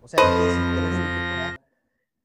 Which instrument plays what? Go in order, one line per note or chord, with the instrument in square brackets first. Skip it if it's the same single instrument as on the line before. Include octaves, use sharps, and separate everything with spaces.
[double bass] F2 [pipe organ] F3 A#6 [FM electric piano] A4 [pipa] B4 C5 D#5